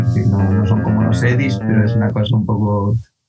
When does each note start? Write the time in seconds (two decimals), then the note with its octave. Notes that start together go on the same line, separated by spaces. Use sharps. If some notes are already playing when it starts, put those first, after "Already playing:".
Already playing: F2
0.39 F#2
0.51 F#2
0.64 F#2
0.76 F2
0.87 F2
1.00 E2
1.11 F2
1.24 F2
1.31 G#2
1.35 G2
1.61 A2
1.85 A#2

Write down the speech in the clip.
Es decir, no, no son como los edits, pero es una cosa un poco